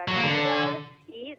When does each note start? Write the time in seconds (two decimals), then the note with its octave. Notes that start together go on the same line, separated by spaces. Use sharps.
0.08 F#3
0.16 A#3
0.24 D3